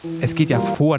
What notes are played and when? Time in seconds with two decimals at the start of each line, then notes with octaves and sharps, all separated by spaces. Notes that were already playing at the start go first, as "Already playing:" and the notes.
0.04 E3
0.51 G3 A#3 F4